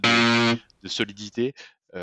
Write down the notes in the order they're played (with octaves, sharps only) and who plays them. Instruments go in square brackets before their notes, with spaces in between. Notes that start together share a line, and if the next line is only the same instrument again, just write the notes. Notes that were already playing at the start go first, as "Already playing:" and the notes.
[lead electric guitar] A#2